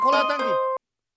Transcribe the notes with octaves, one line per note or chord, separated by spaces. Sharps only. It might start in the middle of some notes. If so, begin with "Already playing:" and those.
Already playing: C6
D#5
C5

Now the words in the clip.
كولاتان كي